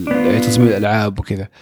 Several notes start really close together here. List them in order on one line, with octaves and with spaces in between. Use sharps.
D4 B3 F4